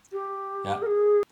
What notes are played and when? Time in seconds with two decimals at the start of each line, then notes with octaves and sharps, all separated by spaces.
0.12 G4
0.82 A#4
0.86 G#4